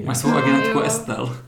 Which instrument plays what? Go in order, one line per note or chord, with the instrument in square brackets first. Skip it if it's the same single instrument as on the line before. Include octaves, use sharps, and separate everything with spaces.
[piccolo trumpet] C5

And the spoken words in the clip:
Ne? Máš svou agentku Estel.